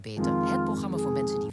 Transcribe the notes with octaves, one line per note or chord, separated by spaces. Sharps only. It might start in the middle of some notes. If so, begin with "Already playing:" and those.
F2 D#3 G#3 F4
G#4